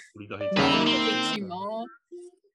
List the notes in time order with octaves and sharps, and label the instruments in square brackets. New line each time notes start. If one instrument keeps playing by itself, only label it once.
[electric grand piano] D5
[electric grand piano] D#2 C#3 [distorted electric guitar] B4 E5
[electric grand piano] A#3 D#4
[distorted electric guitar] C4